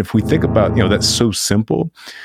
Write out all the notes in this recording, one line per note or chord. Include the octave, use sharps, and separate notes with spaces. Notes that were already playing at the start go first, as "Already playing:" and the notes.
E2 A2 C3 G#3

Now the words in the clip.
If we think about you know that's so simple,